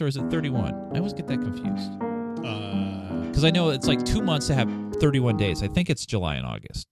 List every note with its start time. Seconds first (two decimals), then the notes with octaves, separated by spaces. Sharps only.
0.18 E2
0.55 G3
0.91 C#3
1.28 B3
1.64 G2
2.01 A#3
2.37 E3
2.73 G2
3.10 E2
3.47 G3
3.83 B2
4.19 B3
4.56 G#2
4.92 G#3
5.28 D#3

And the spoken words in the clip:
or is it 31 I always get that confused. Uh, cuz I know it's like 2 months to have 31 days. I think it's July and August.